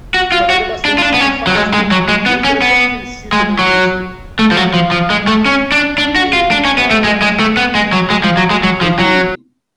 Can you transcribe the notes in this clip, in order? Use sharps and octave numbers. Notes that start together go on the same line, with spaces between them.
F#4
F4
F#4
D4
F4
D4
B3
C#4
F#3
G#3
G#3
F#3
G#3
B3
C#4
B3
G#3
F#3
A3
F3
F#3
F3
F3
G#3
A3
C#4
D4
D4
F#4
F4
D4
C#4
B3
A3
G#3
G#3
A3
B3
G#3
F#3
G#3
F3
F#3
G#3
F#3
F3
F#3